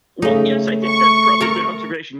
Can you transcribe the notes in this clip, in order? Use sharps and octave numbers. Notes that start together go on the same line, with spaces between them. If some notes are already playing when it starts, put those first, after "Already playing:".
C#3 A3 D#4
C#6
A4 A#4 A#5